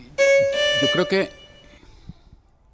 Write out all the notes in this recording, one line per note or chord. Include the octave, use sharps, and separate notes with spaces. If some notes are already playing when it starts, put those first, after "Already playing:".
C#5
D5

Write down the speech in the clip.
yo- yo creo que.